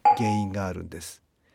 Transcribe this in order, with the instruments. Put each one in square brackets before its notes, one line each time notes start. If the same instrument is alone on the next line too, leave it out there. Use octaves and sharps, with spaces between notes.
[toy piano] G#5